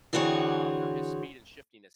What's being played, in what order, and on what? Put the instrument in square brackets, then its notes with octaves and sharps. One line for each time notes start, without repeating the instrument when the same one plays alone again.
[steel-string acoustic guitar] D3 E3 C4 F#4 G#4 C#5